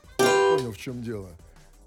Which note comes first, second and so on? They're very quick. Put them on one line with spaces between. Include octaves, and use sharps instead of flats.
G4 F4 B4